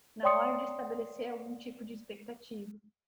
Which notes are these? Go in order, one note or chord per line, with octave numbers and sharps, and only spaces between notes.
C#5 D5 G5 C6 D#6 C#7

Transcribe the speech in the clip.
na hora de estabelecer algum tipo de expectativa.